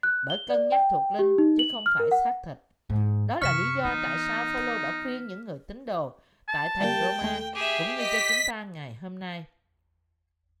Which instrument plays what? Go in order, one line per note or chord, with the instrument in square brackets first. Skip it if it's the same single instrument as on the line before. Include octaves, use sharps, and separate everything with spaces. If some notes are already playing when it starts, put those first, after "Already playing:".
[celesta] F#6
G7
D5
G5
G4
D#4
F#7
F6
A#4
F#5
[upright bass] G#2
[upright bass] F#2 C3 [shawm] C#6 [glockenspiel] F6 B6 E7
[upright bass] E3 B3 [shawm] D#4
[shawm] A5
[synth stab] G3 A#3 [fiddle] G5
[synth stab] D#2 A3
[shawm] G4 [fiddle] G#4 E5
[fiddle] D#5 [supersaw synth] B6